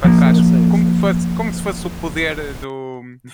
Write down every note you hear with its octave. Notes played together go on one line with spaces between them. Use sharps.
F3 A#3